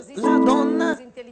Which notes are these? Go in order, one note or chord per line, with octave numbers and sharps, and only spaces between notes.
A3 C4 E4 A4 B5